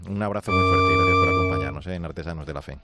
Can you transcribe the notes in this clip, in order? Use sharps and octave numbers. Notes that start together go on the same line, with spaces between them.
F#2 D6